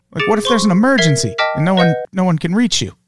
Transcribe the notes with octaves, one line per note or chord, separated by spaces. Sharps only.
G#4 D6 A6 C#7 D7 E7
C5 C6 C#6
A#4 E5 G#6 B6 C7
D#5 G5 A5 D6 F6 B6
B4 D#5 F#5 G6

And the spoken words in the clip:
Like, what if there's an emergency and no one no one can reach you?